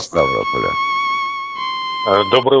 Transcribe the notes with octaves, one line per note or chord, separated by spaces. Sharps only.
C#6
C#6
C6